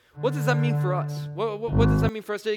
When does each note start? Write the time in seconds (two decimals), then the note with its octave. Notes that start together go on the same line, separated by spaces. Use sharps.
0.18 D3
1.70 G#1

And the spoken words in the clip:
what does that mean for us? What, what, what does that mean for us today?